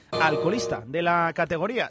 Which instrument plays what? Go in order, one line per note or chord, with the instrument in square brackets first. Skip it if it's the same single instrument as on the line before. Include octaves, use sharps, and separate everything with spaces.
[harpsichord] F#2 A#2 G#3 D4 C6